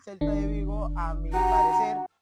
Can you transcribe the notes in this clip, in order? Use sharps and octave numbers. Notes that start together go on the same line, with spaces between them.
F#1 D#3 D4
F#4 G4 A#5